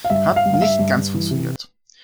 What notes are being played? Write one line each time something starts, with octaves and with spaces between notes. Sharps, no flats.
F5
G2 E5
G2
F5
G2
F5
G2 E5
G2
G2
E3
C3